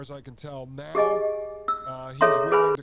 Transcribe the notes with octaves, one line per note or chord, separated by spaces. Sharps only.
G4 G#4 D#5 G#5
E6
G#4 A4 C#5 E5 A#5 C6
G#4 B4 C5 G#5 B5